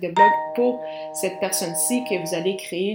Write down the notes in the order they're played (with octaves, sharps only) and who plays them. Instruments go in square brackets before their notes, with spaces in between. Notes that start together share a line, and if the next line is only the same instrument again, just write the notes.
[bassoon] D#3 [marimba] A#5 A#6